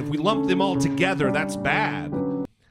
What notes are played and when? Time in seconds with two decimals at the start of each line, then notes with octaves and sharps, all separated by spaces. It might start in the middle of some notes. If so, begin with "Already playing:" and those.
Already playing: D3
0.29 A3 C#4
0.75 C#3
1.22 G3 D4
1.66 D3
2.12 F#3 C#4 G4 B4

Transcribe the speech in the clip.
if we lump them all together that's bad